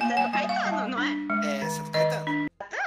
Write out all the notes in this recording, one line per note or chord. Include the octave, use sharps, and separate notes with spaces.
A#3 G#5
G#5
G3 G#5
F5
G3
D4
G#3
D#3
D#3 D#5
D4